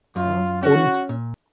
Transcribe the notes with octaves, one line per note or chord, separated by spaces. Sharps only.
F#2 F4
C#4 F#4
A#2